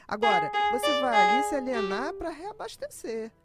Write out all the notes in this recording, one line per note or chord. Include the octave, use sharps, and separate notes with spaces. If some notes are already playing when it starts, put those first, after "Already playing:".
G#4
G#4
D5
G#4
G4